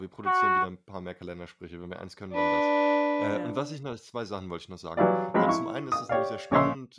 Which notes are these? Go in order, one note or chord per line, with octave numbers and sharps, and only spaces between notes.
F#4
D4 B4
E3 F#3 G3 E4 F4 D5
F3 F#3 G#3 C4 F4 B5
E4 C#6
D#6
G4 C#5 D5 F5
A#1 C#3 C#5 D#5 E5 C6